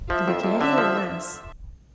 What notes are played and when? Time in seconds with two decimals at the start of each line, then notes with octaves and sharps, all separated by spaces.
0.10 F3 E5
0.28 F2
0.43 F2
0.61 D3 E5
0.78 F3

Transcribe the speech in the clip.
de que alguien más